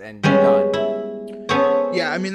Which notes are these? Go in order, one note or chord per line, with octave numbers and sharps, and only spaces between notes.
G3 G#3 B3 C#4
E4
B3 C#4 G#4 A4 C5 C#5